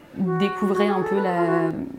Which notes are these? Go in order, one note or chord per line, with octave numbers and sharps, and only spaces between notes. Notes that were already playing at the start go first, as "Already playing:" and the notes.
F#4
F#4
G#4
A4
B4
A4
F4
F#4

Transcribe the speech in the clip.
découvrais un peu la